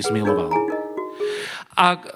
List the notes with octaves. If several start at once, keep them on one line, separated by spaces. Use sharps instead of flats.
G#4 B4 F#5
D4 D#4 G#4 A#4 C#5 B5
E4 G#4 G#5 A#5
D#4 A#4 D#5
F#4
G#4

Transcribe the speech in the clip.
zmiloval. A